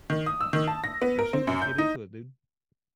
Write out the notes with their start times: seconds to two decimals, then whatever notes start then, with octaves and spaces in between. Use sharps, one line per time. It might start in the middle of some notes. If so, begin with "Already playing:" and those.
0.10 D#3
0.26 D#6
0.41 E6
0.53 D#3
0.68 A5
0.84 A#6
1.02 B3
1.19 A#4
1.33 C4
1.47 F#2
1.62 G6
1.78 D#4